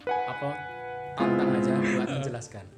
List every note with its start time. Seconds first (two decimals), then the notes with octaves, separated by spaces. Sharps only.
0.07 B4 F#5 G#5
1.19 G#3 B3 C4 E4 F4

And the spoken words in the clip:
apa tantang aja buat menjelaskan.